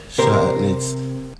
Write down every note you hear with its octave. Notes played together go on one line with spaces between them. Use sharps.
C3 A#4 C5